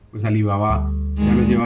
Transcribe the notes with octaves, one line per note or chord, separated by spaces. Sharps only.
D2 G3
G2 D#3 G#3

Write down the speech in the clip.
pues Alibaba ya lo lleva